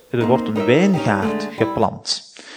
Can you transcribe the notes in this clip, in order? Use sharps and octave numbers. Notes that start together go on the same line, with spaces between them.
A#3 C4 D#4
D#4 A#4 C#5 E5
C#4 D#4 G4
D3 G#3 A3
G3 E4